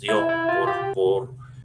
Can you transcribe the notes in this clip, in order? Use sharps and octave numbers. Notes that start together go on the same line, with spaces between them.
E4
E4
F4
G4